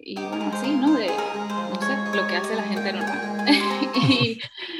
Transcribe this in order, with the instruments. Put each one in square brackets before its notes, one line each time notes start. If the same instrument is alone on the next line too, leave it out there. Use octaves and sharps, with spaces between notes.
[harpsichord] D#4 [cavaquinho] G4
[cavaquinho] A#4
[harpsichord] G#3 [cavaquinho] G#4
[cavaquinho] C5
[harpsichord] C#3 [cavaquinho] A#4
[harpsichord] D#4 [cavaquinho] C5
[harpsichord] D#4 [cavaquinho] G#4
[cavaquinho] A#4
[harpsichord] G#3
[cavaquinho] C5
[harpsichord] F3
[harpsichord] G#3 [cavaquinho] C#5
[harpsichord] D#4
[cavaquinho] C#5
[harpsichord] G4
[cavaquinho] D#5
[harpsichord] G#3
[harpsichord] A#2 [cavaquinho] G5
[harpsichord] A#2 [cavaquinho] G#5
[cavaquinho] G5
[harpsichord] G#3
[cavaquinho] G#5
[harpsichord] G4
[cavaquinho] C6
[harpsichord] C4 [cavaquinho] A#5
[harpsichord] F3 [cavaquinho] C#6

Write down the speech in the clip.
y bueno, así, ¿no? De, no sé, lo que hace la gente normal. y